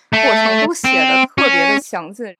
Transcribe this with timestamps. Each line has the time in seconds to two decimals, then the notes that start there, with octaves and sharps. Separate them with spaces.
0.13 A3
0.84 C4
1.38 C#4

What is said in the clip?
过程都写的特别的详尽。